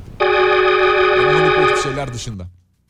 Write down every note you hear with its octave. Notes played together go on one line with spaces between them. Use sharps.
F#4 G#4 D5 G5 G#5 D#6